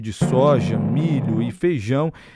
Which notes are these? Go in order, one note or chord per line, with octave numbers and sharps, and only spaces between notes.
D3 F3 F#3 A#3